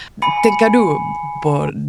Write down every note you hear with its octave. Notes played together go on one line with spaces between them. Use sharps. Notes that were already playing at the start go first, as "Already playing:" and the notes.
G#5 B5 C#7